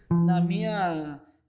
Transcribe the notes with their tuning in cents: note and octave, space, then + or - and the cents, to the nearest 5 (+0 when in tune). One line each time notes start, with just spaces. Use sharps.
F3 -45